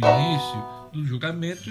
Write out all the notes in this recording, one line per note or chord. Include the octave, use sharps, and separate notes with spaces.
B3 F#4 E5 A#5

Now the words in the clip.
início do julgamento